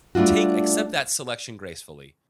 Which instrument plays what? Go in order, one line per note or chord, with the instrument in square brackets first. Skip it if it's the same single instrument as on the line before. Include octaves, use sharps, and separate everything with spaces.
[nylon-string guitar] G3 A3 D4 F4 F#4